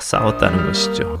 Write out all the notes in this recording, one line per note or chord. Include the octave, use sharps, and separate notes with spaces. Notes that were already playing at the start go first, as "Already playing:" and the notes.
A#1 D#6
G3
F6
A#3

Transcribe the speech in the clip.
싸웠다는 것이죠.